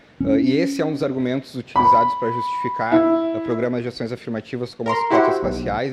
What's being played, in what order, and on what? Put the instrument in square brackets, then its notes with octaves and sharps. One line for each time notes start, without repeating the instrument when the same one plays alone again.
[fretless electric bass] C#4
[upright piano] B5
E4
[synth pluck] A#4 A#5 C6
E4 F#4 G4 C5 E5 F#5
B1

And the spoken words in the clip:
Uh, e esse é um dos argumentos utilizados para justificar uh, programas de ações afirmativas como as cotas raciais.